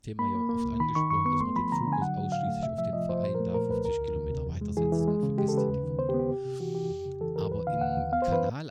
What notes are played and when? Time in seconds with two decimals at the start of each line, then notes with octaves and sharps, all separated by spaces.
0.19 A#3 B5
0.35 A#3
0.49 A#3
0.65 C#2
0.80 D#3 B5
0.95 D#3 C#6
1.11 F#2 C#6
1.26 B3 C#6
1.41 A3 C6
1.56 F3 B5
1.72 D3 A#5
1.87 D3
1.93 G#5
2.02 F#3 F#5
2.18 F#3
2.32 A2 F5
2.48 A3
2.63 C3 E5
2.78 F3 E5
2.93 F3 D#5
3.09 F3 C5
3.24 A#2 C5
3.35 A#4
3.40 A3
3.54 A#2 A#4
3.70 C2 B4
3.85 D2 A#4
4.00 D2
4.16 D2
4.31 C3
4.46 E2
4.61 G#3
4.77 E3 G#4
4.92 E3
5.07 G#3
5.23 C#3
5.38 G#3 G4
5.48 A4
5.53 C#3 B4
5.68 D#2
5.83 D#3
5.98 B3 C5
6.09 G4
6.14 B3
6.19 G4
6.29 C3
6.45 C3
6.60 E3 F#4
6.75 E3 G4
6.90 F2
7.05 C#3
7.21 E3 A4
7.36 E3 A#4
7.51 D#2 B4
7.67 D3 F5
7.81 D#2 F#5
7.97 D#2
8.12 B3 F5
8.22 C5
8.27 E3 B4